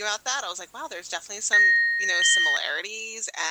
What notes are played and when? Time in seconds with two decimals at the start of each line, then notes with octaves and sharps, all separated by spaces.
1.53 A#6
2.22 G7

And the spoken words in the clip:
about that. I was like, wow, there's definitely some, you know, similarities